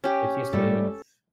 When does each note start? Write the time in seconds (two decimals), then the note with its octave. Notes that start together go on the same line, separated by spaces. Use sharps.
0.04 C#4 G4
0.53 G#2 G3 A3 A4